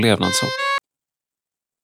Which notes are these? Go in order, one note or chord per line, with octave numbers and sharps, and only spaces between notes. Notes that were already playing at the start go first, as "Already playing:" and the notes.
C5
C#5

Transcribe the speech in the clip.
levnadshopp.